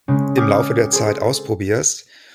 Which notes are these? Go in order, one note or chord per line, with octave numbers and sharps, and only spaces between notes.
C#3 G#3 C4 C#4
G5 G#5 D6 D#6 F6
G#4 A4 C5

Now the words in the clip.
im Laufe der Zeit ausprobierst.